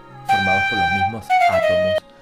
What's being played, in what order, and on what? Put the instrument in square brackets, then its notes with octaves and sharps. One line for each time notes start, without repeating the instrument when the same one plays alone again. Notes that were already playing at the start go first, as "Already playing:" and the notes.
[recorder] G5
F#5
F5
E5
D#5